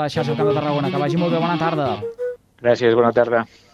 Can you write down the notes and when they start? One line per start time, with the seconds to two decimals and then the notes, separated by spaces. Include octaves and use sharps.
0.16 A#2 B4
0.27 A#4
0.39 G#4
0.50 B2
0.61 D3
0.68 F3
0.72 D#3
0.83 F#3 F#4
0.94 F3 F#4
1.06 F4
1.17 D#3 D#4
1.29 D3 B3
1.40 D#3 A#3
1.51 D#4
1.62 F#4
1.74 F#4
1.85 G#2 F#4
2.01 A#4
2.19 B4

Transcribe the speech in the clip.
la xarxa al Camp de Tarragona. Que vagi molt bé, bona tarda. Gràcies, bona tarda.